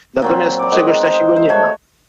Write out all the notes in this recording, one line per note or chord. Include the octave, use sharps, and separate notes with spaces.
A#2 F#3 C4
D5 B5
D#3 G#3 B3 C4
C5
C5
A3 F#4 C#5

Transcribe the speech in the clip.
Natomiast tu czegoś takiego nie ma.